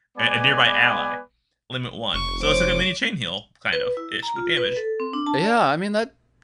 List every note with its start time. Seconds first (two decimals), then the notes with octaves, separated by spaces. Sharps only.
0.17 G#3 B3 B4 D5 G#5 D6
2.14 F1 C#6
2.43 C5 C#5 D6
3.73 B4
3.97 E4
4.23 A#5
4.36 F4
4.57 B4
4.77 A4
5.00 C4
5.13 D4
5.26 A5
5.44 D5